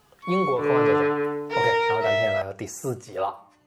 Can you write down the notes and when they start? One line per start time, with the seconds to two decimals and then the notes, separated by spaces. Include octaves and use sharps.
0.24 C#6
0.62 D3
1.51 A#4
2.01 E5